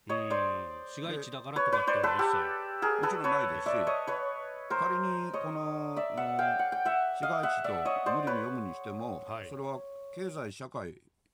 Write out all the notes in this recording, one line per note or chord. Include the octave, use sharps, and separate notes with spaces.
C#5 D#5
C5 D5
B4 C#5
B4 C#5
C5 D5
A4 B4
G4 A4
G#4 A#4
A4 B4
B4 C#5
D5 E5
C#5 D#5
B4 C#5
A#4 C5
C#5 D#5
D5 E5
E5 F#5
F5 G5
F#5
G5
E5 F#5
D#5 F5
E5 F#5
D5 E5
C#5 D#5
C5 D5
B4 C#5